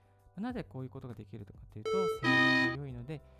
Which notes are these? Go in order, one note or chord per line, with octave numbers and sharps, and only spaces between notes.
A4
C4 E4 D#5